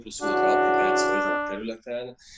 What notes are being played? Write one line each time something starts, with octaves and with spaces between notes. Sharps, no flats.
C#3 E3 D4 F#4